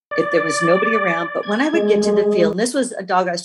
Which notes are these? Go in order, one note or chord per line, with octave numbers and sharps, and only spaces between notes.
D5
G#6
G#3
G#3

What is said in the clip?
if there was nobody around. But when I would get to the field, and this was a dog I was